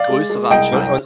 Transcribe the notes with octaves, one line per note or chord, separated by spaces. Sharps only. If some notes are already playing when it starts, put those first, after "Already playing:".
Already playing: D5 F5
G#3
G#3
C2 D#5 G5
C2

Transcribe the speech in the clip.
größere anscheinend.